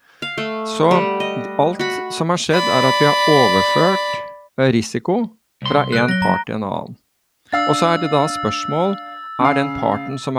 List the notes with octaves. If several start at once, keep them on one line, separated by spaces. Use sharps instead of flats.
F5
A3
G3 F#5
D#5
F#4 B5
D5 B5
C2 C6
C2 A4 F#6 D7
F#3 A#6 G7
A#5 A#6
D4 F5 E6 A6
C#3 F5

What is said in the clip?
Så alt som har skjedd, er at vi har overført eh, risiko fra én part til en annen. Og så er det da spørsmål er den parten som